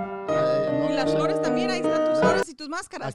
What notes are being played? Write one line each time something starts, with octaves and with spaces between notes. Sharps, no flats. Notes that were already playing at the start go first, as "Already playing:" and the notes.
Already playing: G3 F5
D#3 D#5
D4
D#3
B3
D#4
G3 B4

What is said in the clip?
Eh, no- y no las sé. flores también, ahí están tus flores y tus máscaras.